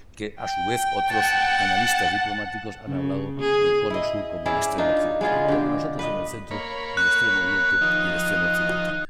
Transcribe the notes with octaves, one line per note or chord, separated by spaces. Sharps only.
G5
F#5 A5
C#3
G#4
E4 D#5
C#4 E4 G#4 D5
D4 D#4 F4
G#3 B3 F4 G#4
D3 G4
B4 D#5
A#3 C#5 B5
F#6
D#3 F3 D#4